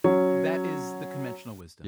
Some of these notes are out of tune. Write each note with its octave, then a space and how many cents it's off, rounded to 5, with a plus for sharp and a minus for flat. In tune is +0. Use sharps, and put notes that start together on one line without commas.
F#3 +0 C#4 +0 C#5 +0